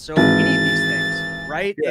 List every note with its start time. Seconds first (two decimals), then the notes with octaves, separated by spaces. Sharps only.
0.17 G#1 E3 G#3 A6